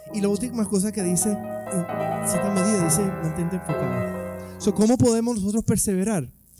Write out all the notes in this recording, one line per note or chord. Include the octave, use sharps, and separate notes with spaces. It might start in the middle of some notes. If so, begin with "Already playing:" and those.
Already playing: D#5
F#2 E3 G3
A2 F#3 D#5 F#5
D#5 F#5
D#5
C5 E5
A2 E3 G3 D#5 F#5
E5 G5
D#5 F#5
D#5
C5 E5
C5 E5
E2 D#3 G3
F#2 F#3 C5 E5
D#5
C5
E3 G3